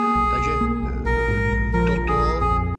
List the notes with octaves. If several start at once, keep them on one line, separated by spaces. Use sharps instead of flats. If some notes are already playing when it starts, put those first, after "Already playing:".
Already playing: A#3 G#4
B1
B1
A#3
B1
A#1 A#4
G#2
A#1
F3 A#4
A#1
G#4
A#1
F2 G#4